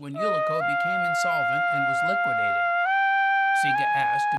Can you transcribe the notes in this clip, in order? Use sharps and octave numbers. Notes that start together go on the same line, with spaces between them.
D#5
F5
G5
G#5